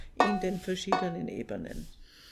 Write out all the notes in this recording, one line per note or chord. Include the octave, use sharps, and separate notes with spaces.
F#4
F#4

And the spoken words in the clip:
in den verschiedenen Ebenen.